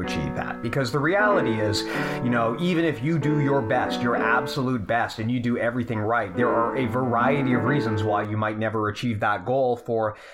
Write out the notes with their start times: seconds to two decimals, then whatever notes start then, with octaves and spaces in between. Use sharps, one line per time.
0.03 F#3 B3
1.19 B3
1.31 E3 A3
1.94 D3 F#3
3.22 E3 A3
3.75 D4
3.85 F#3 B3
4.13 B3
4.16 A3 D4
6.34 B3
6.39 E3 A3
6.60 E3 A3
6.83 A2
7.03 A2
7.20 B2
7.35 B2 E3
7.51 D3 F#3
7.66 E3 A3